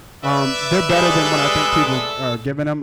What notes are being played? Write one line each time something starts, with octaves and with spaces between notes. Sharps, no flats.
B4 D5 E5
G3 G#3 G#4 A4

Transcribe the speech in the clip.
um, they're better than what I think people are giving them.